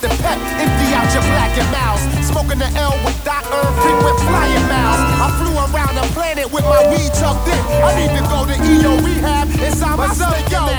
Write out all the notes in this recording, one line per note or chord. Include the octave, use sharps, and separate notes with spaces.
A#2 C4 E4 G4 A#6
A#3 B3
F3 B3 A#4 D5
C2 F4 C5 F#5
C#3 F3 B3 E6 F6
D5
A5
B3
A#3
D4
G#3
C#3
A3
A#2 D#4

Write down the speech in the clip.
the pep, empty out your black and mouse. Smoking the L with Doc earn frequent flying miles. I flew around the planet with my weed tucked in. I need to go to EO rehab inside my stomach. Yo,